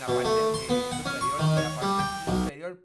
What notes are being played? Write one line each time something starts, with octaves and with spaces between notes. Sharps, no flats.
B2
A3
C6
B3
F#5
C#4
C#6
D#3
C#5
G3
G5
B1